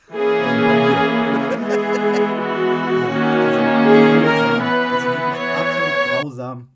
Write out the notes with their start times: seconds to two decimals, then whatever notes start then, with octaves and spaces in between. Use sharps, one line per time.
0.14 E3 A#3 C#4 G#4
1.64 E3 G#3 B3 G#4
2.39 F#4
3.13 D#3 A#3 C#4
3.88 G#4
4.25 A#4
4.63 E3 B3 B4
5.37 C#5